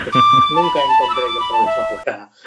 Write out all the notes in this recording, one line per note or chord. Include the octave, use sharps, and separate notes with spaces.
D6
A5
B5
B5
A5
B5
E6
D6
D6
B5
A5
E5